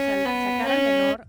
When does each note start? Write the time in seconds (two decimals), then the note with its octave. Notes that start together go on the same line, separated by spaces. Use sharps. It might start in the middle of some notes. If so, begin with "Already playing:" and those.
Already playing: C#4
0.25 B3
0.66 C#4